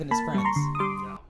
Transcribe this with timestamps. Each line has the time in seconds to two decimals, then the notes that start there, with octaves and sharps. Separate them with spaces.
0.11 A#3 A5 B5
0.34 G3 C#6
0.45 A#5 C6
0.56 D3
0.75 D#6
0.79 G3 C6 D6